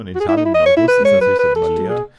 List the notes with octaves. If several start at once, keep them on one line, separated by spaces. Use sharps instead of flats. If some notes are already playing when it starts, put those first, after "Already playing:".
F#4
G#4
E4
D#4
E4
D#5
C#5
E4
B4
C#5
B4
B4
A4
G#4